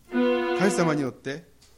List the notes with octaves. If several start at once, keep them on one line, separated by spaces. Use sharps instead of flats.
B3 F4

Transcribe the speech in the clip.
神様によって